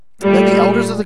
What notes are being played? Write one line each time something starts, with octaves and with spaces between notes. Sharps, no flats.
A#2 G3 A3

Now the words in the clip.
Then the elders of the